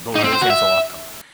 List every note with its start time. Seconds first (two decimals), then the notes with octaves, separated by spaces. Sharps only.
0.15 D#4
0.24 C4
0.33 C5
0.41 F#4
0.50 E5